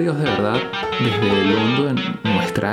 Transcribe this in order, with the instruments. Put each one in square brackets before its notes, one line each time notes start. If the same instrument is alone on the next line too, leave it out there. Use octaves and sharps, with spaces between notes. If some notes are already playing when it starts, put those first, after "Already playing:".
Already playing: [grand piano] F#4 G4
[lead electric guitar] G3 [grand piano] F#4
[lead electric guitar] F#3 [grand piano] A#4
[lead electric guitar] G3
[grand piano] A4
[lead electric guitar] F#3
[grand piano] G#4
[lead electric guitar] B3
[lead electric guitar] A#3 [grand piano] A4
[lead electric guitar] A3 [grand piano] A#4
[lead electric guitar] G#3
G3
F#3
[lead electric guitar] F3 [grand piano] B4
[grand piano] A4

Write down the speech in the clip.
Dios de verdad desde el hondo de nuestra